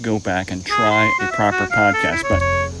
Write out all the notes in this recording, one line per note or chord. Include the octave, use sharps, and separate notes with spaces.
G#4
C6
F#4
E5
F#4
F5
A4
E4
C#5
C#5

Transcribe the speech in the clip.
go back and try a proper podcast, but